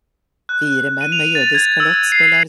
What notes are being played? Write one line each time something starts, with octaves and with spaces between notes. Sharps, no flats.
F#6
D#7
F7
A6
G#6
E6
C7